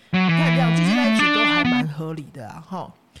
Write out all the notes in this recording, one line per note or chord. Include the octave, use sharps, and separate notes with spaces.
F#3
E3
B3
A3
D4
B3